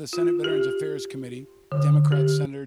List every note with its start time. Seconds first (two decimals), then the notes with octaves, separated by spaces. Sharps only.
0.13 F4
0.44 G4
1.72 D3
2.12 G4